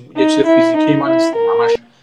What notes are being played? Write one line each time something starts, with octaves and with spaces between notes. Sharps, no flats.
D#4
E4
D#4
E4
A#4